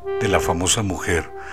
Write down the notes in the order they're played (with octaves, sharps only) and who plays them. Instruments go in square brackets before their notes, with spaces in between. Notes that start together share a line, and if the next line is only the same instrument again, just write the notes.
[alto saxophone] G4